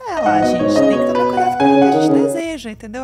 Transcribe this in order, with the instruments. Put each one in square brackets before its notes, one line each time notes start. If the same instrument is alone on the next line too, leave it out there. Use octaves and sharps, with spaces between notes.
[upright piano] D#5
[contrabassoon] G#2 [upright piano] F#5
[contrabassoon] B2 [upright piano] D#5
[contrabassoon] G#2 [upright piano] C#5
[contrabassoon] C#3 [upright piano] D#5
[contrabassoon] B2 [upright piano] C#5
[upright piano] B4
F#5
[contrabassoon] C#3 [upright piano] G#5
[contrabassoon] C#3
[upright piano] F#5
[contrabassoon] D#3
C#3